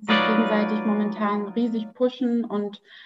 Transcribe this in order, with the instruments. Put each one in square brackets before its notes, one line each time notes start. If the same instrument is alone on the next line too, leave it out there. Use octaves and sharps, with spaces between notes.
[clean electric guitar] F#3 D#4 F4 B4 C#5 D5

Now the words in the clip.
sich gegenseitig momentan riesig pushen und